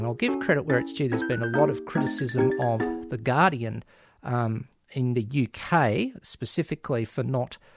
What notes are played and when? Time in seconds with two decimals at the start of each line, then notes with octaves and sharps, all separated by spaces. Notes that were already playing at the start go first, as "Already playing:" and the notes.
Already playing: F4 G#4
0.28 C#4 F#4 A4
0.70 C#4 E4 A4 A6
1.12 C4 E4 A4 G#6
1.22 G6
1.32 F#6
1.43 G6
1.54 A#3 D#4 G4 G6
1.95 A3 C4 D#4 G#6
2.07 A6
2.19 G#6
2.29 A6
2.38 C4 D#4 G4 G#6
2.52 A6
2.62 G#6
2.80 B3 E4 G#4 A6